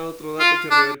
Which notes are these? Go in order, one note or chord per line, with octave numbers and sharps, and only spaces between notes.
F4
D4